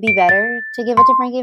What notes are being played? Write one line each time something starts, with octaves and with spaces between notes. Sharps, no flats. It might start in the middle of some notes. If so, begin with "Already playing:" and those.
D7
A6
C6